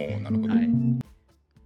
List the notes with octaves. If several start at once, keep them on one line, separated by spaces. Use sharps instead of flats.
G#2
A3
A#3
C3